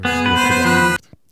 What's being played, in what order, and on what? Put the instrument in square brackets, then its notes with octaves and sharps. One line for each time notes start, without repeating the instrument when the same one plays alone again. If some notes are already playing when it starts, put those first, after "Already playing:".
[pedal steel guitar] B3 [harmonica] G#4
[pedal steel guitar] B4
[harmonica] C5
[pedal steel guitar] B3 [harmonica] C5
[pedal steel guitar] F3 [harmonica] B4